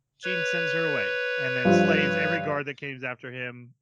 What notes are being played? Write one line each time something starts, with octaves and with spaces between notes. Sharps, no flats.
B4 C#5
G2 F3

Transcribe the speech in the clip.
Jin sends her away and then slays every guard that comes after him.